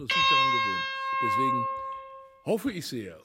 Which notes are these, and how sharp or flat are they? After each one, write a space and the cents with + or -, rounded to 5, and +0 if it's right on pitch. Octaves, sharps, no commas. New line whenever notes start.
C5 +40